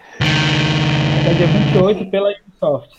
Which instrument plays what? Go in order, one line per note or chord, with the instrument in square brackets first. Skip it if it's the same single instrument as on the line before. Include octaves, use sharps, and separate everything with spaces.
[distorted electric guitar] C#2 D#3